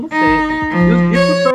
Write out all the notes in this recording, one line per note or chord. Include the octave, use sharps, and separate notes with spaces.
D#4
F3
C#5